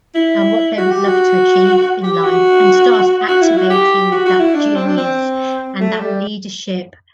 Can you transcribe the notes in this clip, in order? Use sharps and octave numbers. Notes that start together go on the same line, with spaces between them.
E4
F#4
G4
F#4
G4
F#4
F#4
E4
F#4
G4
F#4
F#4
E4
D4
C4
D4
C4
A3
G3